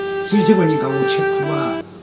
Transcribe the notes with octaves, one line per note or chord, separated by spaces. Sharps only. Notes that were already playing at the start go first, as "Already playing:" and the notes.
Already playing: G4
A4
G4
E4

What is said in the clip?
所以交关人讲我吃苦啊，